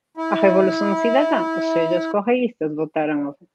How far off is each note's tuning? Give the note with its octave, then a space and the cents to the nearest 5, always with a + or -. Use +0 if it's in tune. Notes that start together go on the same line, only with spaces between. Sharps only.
E4 -25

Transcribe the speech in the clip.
a Revolução Cidadã, ou seja, os correístas votaram a